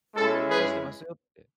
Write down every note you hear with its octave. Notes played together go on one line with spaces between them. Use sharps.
G#3 C#4 E4 A4
G#4 B4